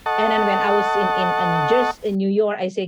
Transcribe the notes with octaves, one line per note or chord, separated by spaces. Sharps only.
A4 D#5 F#5 A5 C#6